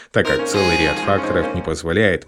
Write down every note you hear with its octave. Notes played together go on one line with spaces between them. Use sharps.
C4 D#4 A#4
A#3 C#4
G#3 C4 G#4
D#3
F3
F3 G#3
C#4
C4 D#4
A#3 C#4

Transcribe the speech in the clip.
так как целый ряд факторов не позволяет